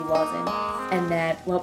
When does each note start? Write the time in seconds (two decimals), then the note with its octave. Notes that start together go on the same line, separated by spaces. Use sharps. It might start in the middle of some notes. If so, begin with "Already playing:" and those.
Already playing: A#3
0.15 D#4
0.47 G#3
0.73 A#3
0.79 C4